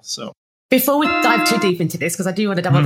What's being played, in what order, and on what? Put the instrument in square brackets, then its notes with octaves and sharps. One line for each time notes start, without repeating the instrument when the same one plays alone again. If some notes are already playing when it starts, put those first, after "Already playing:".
[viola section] D#4 [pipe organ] F4 [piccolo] F5 [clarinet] E6